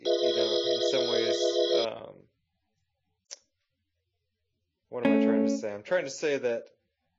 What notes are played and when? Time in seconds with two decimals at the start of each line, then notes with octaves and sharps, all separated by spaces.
0.05 F4 G#4 B4 D#5 E5
5.05 A3 C#4